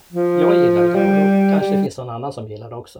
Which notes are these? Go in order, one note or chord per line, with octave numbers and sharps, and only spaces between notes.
F3
G3
G3